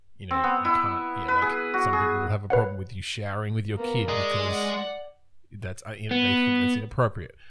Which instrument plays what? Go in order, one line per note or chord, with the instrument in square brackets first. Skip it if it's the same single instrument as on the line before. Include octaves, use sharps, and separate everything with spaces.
[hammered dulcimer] C4
B3
E4
B4
G#4
F#4
G#4
[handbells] B4 C#5 F#5
[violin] A#3 B3
[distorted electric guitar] G#3 D#5 [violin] D5
[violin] D5 F#5
[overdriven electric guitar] B3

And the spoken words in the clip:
You know, you can't. Yeah, like some people will have a problem with you showering with your kid because that's uh, you know, they think that's inappropriate.